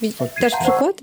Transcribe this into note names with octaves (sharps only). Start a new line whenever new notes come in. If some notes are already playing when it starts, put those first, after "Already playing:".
E5
G#6 C7 D#7
F5 F#5 A5 A#5 C6 G6
C5 F#5 C#6 E6